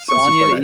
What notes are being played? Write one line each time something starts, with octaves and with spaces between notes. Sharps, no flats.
C#6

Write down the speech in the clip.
Sind super Daniel, leid.